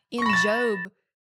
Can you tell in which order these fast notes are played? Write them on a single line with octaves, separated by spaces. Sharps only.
C#6 A#6 B5 E7 A6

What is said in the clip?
In Job,